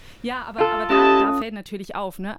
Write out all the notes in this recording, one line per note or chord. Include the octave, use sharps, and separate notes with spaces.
F4 A4
C#4 E4 G4 D#5 A5 D#6